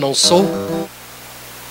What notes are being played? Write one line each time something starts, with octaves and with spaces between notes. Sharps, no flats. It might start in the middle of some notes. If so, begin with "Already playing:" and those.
G2 D#4
E3 G3
G2
E3 G3